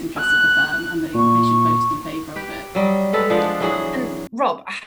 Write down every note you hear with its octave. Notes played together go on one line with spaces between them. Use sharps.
F#6
A#2 C#6
G4 B4
F#3 G3 D#5
G#3 A4 B4 F#5
F3 G#3 B3 D4
E3 F#3 G#4 F#5